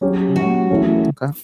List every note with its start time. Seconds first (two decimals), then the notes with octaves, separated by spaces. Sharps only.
0.01 F#3 C#4 G4
0.36 F#4
0.70 E3 A3 C#4